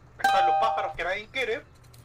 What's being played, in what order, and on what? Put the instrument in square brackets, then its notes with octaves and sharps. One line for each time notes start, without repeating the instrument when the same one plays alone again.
[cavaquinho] D#5 G5